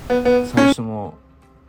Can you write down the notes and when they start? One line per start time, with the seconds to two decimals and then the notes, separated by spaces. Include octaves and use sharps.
0.10 B3
0.25 B3
0.57 C#4